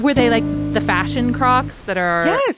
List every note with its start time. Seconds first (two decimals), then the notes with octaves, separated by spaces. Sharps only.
0.16 G#1 D4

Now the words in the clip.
Were they like the fashion crocs that are Yes.